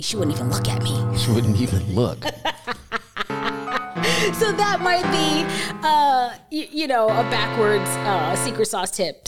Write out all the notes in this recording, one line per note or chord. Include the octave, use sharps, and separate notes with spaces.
G2 A#2
C#3 G#3 A4
F#5 D#6
A#2 E3 F3
A#4 F#5
G#2 E3 G3 G4
G#3
C3 F4 A4 C#5 B5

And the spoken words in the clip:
She wouldn't even look at me. She wouldn't even look. So that might be, uh, y- you know, a backwards uh, secret sauce tip.